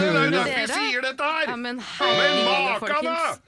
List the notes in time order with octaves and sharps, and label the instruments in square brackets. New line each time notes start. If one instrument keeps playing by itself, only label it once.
[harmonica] F#4 D5 F#5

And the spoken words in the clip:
Det er jo derfor vi sier dette her. Ja, men Men herregud da, maka, da!